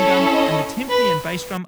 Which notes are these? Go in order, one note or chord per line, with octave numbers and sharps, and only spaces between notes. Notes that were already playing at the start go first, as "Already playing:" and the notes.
Already playing: C#4 E4 A4
D#5
B4